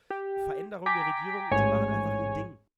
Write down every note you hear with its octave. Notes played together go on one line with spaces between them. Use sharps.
G4
G5 G#5 A#5 D6 B6
A1 G#2 C#5 G#5